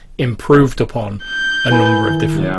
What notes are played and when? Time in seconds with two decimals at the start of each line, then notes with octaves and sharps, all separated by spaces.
1.25 G6
1.71 E4 A#4 B4 G#5 B5
2.09 D#3